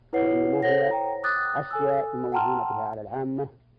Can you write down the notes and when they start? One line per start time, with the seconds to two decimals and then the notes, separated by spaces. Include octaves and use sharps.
0.13 E4 B4 C#5 F#5 C7
0.63 A4 C5 C#5 F#5 A#6
0.91 G5 A#5
1.23 D6 D#6 F#6 A6
1.71 A4 G#5 E6
2.32 F#5 G5 A5 A#5 C6 F6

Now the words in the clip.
وإنما هي أشياء يموهون بها على العامة